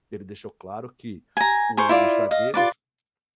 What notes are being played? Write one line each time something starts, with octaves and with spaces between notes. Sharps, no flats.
G#5 A#5
G#4 A#4 C5 C#6
E4 F4 D5
D#5 F5
F4 B4 D5